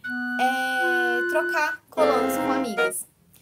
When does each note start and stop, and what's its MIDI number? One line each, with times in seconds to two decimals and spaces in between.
0.04 0.52 59
0.04 1.73 90
0.79 1.58 65
1.98 2.63 40
1.98 2.63 56
1.98 2.63 60
1.98 2.25 69
1.98 2.83 77
2.34 2.61 63
2.78 2.86 52
2.78 2.86 59
2.78 2.86 70
2.78 2.88 75